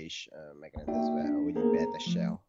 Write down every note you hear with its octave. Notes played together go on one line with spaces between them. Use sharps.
A#3 D#4 F#4 D5 E5 G5
D4
A#3 B3 G#4 A#4 C5 A#5
A#5
F3 A3